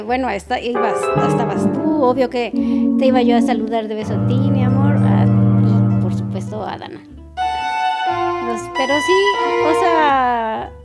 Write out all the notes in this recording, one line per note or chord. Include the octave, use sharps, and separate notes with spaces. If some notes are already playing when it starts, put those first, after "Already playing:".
G4 G#4 C5 D5 F#5 D6
G4 G#4 B4 C5 E5 E6
D3 D#3 G3 G#4 A#4 C#5
G#2 G3 A3 D4 F4
D4 E4
A#3 C#4
G2 A#2
F#5 A5
F4
B5
F4 A#4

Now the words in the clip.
bueno, esta- ibas, estabas tú, obvio que te iba yo a saludar de beso a ti, mi amor, a- y por supuesto a Dana. Los- pero sí, o sea,